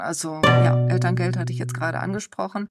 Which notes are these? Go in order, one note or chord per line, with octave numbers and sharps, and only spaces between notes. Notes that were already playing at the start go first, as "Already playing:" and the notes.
B2 D5